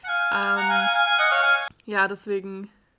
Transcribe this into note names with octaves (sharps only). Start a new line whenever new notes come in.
F#5
F5 G#5
F#5 A#5
F5 G#5
F5 G#5
F5 G#5
F5 G#5
D#5 F#5
C#5 F5
F5 G#5